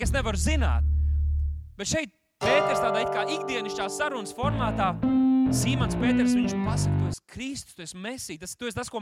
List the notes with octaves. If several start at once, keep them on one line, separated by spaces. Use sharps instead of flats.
D1 D2
D3 G3 D#5 F5
A1
C4
E1
A#1
B3
G3
G1